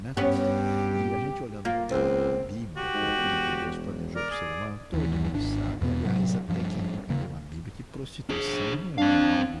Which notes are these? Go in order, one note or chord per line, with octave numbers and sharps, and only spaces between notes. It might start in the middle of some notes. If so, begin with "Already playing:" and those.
G2 B3 C#4 G4
A#3 F4
C#2 C4
F#4 G4
G#2
E1
A#4 D5
G#4
D#2 E3
G#1 D4
E2 B2 B3
A2 C3 F#3
G2 F3
C#3 A#3
D4 G#4
C4 D4 F5